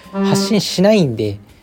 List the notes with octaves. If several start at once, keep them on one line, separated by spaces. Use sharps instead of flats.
G3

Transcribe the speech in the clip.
発信しないんで